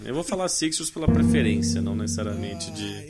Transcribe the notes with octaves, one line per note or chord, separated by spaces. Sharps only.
F#2 E3 A#3